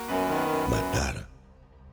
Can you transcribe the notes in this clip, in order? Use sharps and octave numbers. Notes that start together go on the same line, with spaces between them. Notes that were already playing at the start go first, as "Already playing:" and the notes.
Already playing: A#3 F#4 A#4
F#2 B3 B4
D#3
B3 B4
F#2
F#2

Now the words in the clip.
Matar